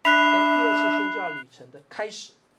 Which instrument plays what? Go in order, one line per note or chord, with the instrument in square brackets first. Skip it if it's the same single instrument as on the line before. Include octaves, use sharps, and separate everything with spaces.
[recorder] D4 [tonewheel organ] E5 [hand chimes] B5 [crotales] F#6 C7 F7